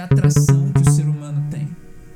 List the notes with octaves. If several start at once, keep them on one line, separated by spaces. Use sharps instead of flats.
C#3
D3
D3
C#3
C#3
D3